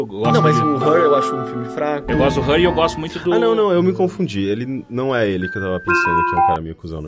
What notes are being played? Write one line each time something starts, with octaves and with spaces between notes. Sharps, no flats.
A#2 D#3 G5 D6
A3 C4 F#4 G4 A4 E5 D6
A#1 D#2 B2 A3 D#4 A5 G#6
F4 A5 A#5
G6
F4 C6 F6 G6 D#7 E7
B5
G5